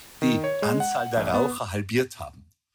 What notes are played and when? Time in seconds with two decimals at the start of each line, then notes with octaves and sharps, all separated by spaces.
0.22 D#3
0.44 C#5
0.62 G#3
0.80 F#5
1.17 A#1
1.34 B3